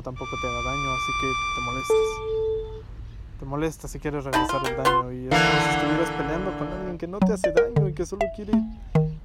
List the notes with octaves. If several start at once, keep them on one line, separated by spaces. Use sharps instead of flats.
D6
A4
D3 D#4 A5 B5
F4
G3 A#3
B3 F4 C6
D3 E3 A#3
F#3
D5
A#4
D3
E5
A3
D#3